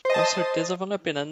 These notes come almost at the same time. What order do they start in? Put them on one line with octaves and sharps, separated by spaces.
C5 D#5 A5 D#6 C6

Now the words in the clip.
Com certeza vale a pena.